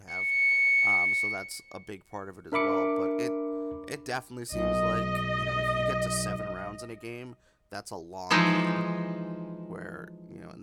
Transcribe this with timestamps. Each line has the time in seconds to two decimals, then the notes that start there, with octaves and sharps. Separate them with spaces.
0.14 C#7
2.52 D4 A#4 E5 B5 D6 C#7
4.52 B1 D#5
8.31 E3 F3 G#3 D#4